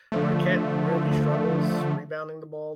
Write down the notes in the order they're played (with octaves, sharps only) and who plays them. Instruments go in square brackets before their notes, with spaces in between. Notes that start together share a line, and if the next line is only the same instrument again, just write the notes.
[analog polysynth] D3 F3 A3